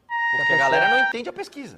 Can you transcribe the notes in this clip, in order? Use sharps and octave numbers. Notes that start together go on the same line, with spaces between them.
A#5
G5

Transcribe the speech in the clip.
Porque a a galera pessoa- não entende a pesquisa.